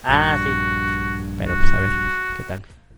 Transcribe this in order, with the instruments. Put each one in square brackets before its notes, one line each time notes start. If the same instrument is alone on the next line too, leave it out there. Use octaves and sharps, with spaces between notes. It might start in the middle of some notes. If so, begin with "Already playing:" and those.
[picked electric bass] A#1 G2 [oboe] F#4
[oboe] F#4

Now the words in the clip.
Ah, sí. Pero pues a ver, ¿qué tal?